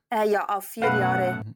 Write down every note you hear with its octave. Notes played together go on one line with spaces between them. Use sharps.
F#2 B2 A3 B4 F5 F#5